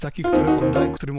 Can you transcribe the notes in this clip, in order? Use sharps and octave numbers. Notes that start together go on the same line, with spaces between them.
F4
D#2 C4 D#4
D#4 F#4
D#2 C4 D#4
C#4 F4